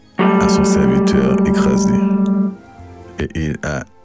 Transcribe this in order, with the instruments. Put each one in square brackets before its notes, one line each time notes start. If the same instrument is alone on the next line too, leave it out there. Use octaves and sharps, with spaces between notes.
[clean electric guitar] F#3 G3 A3